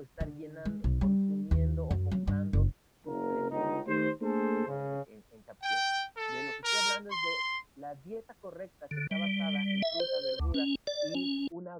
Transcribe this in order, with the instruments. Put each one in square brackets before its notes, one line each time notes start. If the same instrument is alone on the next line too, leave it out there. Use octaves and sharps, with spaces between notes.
[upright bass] D3
G#3
B1
G3
D#2
F#2
F#3
G2
F#1
[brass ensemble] F#1 A#4
G1 C#2 D#4
D#3 A3 G4 C5
A3 A#3 D4 G#4 A4 C5
C#3
[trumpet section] G5
A4
A#4
C6
[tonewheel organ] D3
G3
E5
C5
D2
C#4
D5
C#4